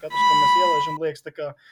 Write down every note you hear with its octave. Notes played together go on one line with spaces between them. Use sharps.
B5